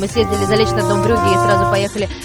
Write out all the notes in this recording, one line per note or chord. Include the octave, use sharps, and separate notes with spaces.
G2 G4
F2
G2
C3
A#2
D#4
F2 F4
G2
A#2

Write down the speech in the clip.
Мы съездили залечь на дом Брюге и сразу поехали